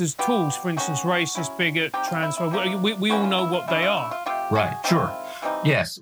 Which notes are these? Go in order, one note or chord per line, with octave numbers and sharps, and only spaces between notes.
B2 F#3 B3 F4 G4
D#3 G#3 C#4 F#4 G#4
F#3 A#3 C#4 E4
G3 C4 D#4 F4 G4
F4
E4
E4
C3 F3 A#3 D4
E3 G3 A#3 C#4 E4 F#4
F4
E4
F4
C#3 E3 A3 D4 E4
F4
E4
F4
C3 F3 A3 F4 G4
F#4 G#4
D#3 G#3 C4 E4 F4 G4
E3 G3 C4 D#4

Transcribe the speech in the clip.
as tools, for instance, racist, bigot, transphobe, we, we, all know what they are. Right. Sure. Yes.